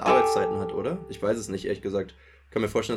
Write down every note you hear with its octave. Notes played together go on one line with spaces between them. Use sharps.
G4 A4 G#5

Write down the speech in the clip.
Arbeitszeiten hat, oder? Ich weiß es nicht, ehrlich gesagt. Ich kann mir vorstellen,